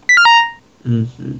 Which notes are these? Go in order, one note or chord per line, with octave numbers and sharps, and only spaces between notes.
B6
F6
A#5